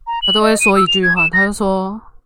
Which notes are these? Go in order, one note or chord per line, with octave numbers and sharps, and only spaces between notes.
A#5
F#7
D#5
D#7
E6
F7
G#6
E7
A#6